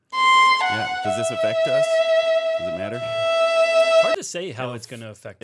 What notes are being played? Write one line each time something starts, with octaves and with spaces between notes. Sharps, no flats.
C6
F#5
E5
E5